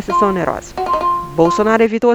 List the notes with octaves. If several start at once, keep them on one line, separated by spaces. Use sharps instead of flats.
F4
F#4
F4
D#4
F4
F4